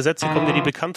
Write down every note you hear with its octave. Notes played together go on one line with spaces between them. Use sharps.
D#3
E3
F3